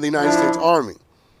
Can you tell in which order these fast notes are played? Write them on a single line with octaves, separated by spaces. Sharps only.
F3 D4 E4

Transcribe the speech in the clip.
the United States Army.